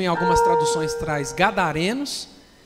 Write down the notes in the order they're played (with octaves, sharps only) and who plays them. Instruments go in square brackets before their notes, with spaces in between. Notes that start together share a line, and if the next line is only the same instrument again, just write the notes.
[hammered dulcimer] A#4 G5 A5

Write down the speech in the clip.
em algumas traduções traz Gadarenos,